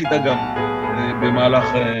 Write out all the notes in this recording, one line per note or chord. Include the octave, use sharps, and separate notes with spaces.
A2 F5 G#5
B1 F#5 A5
B1 G#4 B4
A2 G#4 B4
A2
A4 C#5
B1
F#1 A4 C#5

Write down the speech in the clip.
איתה גם במהלך,